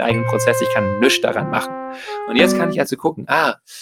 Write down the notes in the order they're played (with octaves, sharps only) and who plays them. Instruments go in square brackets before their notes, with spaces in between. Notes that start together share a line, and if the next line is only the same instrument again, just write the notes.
[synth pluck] A#2 C#7 [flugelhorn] C5
[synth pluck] F4
[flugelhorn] C4
G#4
[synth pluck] G3 B3 F#4 [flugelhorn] D5